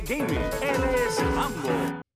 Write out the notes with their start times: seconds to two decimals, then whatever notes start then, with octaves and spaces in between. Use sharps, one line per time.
0.19 F#1 E2 B2 A4 C#5
0.36 B4 D#5
0.52 A4 C#5
0.68 E1 E2 C#3 F#3 G#4 B4
0.93 B4
1.05 A4
1.17 E1 E2 C#3 F#3 G#4 B4
1.67 E1 E2 C#3 F#3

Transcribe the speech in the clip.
gaming. Él es Hambo.